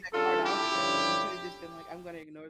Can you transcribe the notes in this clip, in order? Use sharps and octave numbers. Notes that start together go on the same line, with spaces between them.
C#3 G3 D4 F4 A4
E4 G4
G2 D3 F3 C#4